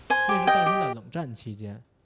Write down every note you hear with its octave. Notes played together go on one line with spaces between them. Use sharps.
C5 G#5
G4
D#5 G5
G4